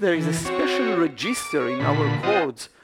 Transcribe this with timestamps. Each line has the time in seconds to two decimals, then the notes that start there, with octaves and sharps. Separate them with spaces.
0.15 E3
0.45 C4 F#4 C#5
1.23 D6
1.60 C#5
1.80 A#2 D3 B5
2.23 C4 F4 C5 D#5 F#5 D#6